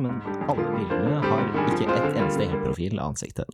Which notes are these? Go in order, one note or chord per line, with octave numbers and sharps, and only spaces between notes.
G#2
G3 D4 G4
F2
D3 F3 A#3 F4
G3
A#3 D4 F4 C5
D3
G3 C4 G4
G#2
D#3 G3 D4 G#4
F3
G#3 C4 F4 C5
D3
G3 A#3 F4
D3
G3 A#3